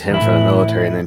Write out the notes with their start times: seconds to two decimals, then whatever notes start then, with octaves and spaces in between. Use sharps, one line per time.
0.14 A2 E3 E4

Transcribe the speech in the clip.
him for the military, and then